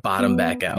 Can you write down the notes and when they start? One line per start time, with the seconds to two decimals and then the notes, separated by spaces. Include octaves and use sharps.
0.19 B3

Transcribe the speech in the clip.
bottom back out.